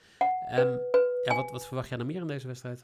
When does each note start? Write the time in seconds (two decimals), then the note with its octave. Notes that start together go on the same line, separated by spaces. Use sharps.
0.21 F#5
0.58 B4
0.94 B4
1.31 G#5